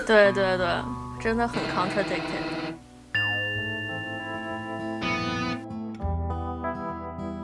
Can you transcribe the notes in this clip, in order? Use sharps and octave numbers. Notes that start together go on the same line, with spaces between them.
B2
D#3 E3
G#2 A6 F7
A#1 E2 G2 B3